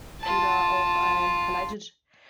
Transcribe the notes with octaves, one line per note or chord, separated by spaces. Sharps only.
F4 A5